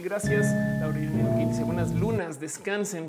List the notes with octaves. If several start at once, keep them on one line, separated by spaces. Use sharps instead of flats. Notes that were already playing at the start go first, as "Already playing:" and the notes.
A#1 C#3 G#3 A6
A#2 A3
A1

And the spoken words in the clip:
Gracias. Laurina Holguín dice buenas lunas, descansen.